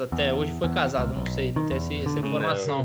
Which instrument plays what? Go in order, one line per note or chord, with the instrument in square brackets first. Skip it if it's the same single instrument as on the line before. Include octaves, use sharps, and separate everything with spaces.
[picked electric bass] E2
E2
C#2
B1
D#3
E2
D3
C#3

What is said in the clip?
até hoje foi casado, não sei, não tenho essa informação.